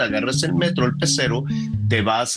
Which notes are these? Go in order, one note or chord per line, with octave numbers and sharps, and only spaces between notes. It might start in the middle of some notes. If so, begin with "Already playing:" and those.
C#4
D3
F#3
D3
C#4
D3
A3
G#2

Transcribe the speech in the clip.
agarras el metro, el pecero, te vas